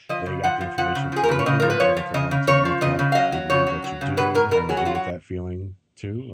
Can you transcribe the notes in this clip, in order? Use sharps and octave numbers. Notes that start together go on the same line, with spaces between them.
F3 D#5
C#3
F3 F#5
F3
F3 F#5
C#3
F3 G#4
A#4
C#3 B4
C#5
C#3 D#5
F3 A#4
B4
F3 C#5
F3
C#3 D#5
C#3
C#3 C#5
F3
C#3 D#5
C#3
F5
F#3 D#5
F#3
C#3 C#5
F#3
F#3
C#3
B2 B4
B2 A#4
B2 A#4
F#3 G#4
F#4
F#3 F4
F#4